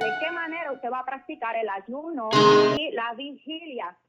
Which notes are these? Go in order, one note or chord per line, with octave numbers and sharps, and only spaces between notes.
F#5
C3 D#3 D#4 G#4 C6